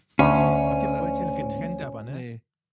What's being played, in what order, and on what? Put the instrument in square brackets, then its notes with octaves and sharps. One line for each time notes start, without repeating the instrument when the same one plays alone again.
[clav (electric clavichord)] D2 [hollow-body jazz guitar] C#4